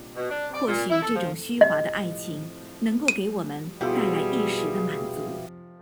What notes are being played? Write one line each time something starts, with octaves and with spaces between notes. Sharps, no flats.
B2
D4
D5
A#2
E4
A4
F3
D#5
D#7
B2 G3 E4 F4 G4 G#4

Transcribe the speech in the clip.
或许这种虚华的爱情能够给我们带来一时的满足，